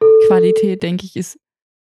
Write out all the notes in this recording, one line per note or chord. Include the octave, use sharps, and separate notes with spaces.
A4